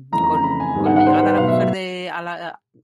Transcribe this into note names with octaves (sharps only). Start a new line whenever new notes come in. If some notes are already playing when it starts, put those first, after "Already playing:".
F2 C#3 E3 A3 A#5
A#5
A#5
B5
G#5
G#2 D#3 G3 B3
F#5
F#5
C5
B4
B2 F#3 A3 F5
E5